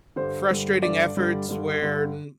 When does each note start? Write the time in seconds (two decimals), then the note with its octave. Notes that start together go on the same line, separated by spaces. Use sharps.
0.16 G2 D3 G3 C5
0.50 G2 D3 G3
0.82 G2 D3 G3 D5
1.17 G2 D3 G3
1.49 G2 D3 G3
1.82 G2 D3 G3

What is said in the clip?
frustrating efforts where